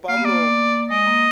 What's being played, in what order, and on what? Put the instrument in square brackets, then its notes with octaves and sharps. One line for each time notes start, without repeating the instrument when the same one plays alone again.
[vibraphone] A#3 [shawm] F5
[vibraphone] B3
[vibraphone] A#3 [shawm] D5
[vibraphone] G#3 [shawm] D#5
[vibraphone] A#3